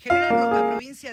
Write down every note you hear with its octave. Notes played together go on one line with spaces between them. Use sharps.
F4 F5
A#3
G#4